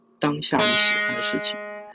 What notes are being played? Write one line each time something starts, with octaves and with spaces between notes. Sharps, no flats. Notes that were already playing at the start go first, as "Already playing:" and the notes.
G#3